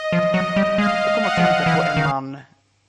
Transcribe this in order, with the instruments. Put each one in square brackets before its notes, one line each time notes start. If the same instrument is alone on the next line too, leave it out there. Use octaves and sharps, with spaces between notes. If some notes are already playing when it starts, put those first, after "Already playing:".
Already playing: [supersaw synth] D#5
[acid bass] F3
[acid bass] F#3 [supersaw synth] D#5
[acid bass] G3
[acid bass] G#3 [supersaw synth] F5
[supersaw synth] F#5
[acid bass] F3
[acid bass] E3 [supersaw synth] F5
[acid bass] D#3